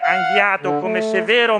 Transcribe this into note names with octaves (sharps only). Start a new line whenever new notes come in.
F5 F#5
D3
A3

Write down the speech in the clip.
ha inviato come severo